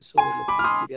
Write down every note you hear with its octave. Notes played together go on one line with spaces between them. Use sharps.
G#5 C6
B5 D6
F6
C6 D#6